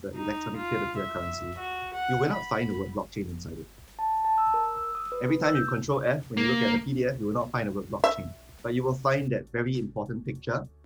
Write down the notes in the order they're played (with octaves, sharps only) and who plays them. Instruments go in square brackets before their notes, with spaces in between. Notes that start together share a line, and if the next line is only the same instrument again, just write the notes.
[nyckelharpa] D#4
F4
E5
F#4
F#5
B5
[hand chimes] A5
A5
E6
A#4
E6
D#6
B4
E6
G6
[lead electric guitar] A#3
[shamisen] E5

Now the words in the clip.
The electronic peer-to-peer currency, you will not find the word blockchain inside it. Every time you control F, when you look at the PDF, you will not find the word blockchain but you will find that very important picture